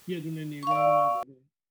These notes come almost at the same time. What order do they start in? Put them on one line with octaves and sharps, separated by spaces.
C#6 F5 D5 E6